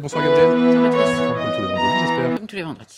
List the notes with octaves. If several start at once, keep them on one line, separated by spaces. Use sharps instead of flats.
E3 B3 B4
B4
C#5
D#5
E3 B3 A#5